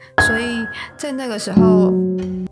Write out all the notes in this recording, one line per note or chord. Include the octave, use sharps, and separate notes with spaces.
G#6
F#3